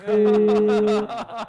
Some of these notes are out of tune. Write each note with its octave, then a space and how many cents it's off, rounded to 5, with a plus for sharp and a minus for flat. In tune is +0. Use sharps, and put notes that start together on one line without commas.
G#3 +0 G#4 +30